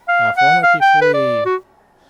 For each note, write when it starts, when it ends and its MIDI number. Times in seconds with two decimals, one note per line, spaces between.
0.08 0.31 77
0.37 0.58 78
0.63 0.74 77
0.81 0.99 79
1.01 1.10 71
1.14 1.41 74
1.45 1.55 66